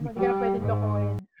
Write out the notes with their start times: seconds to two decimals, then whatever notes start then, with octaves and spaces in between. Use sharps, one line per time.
0.18 G3
0.59 G#2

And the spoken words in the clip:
mo. Hindi ka na pwedeng lokohin.